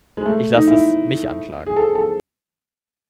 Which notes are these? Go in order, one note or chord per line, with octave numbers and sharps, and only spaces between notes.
G#3
A3
D#4
E4
G#4
A4
A4